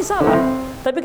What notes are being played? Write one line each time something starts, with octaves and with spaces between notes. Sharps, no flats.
D3
A2
C4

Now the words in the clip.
salah, tapi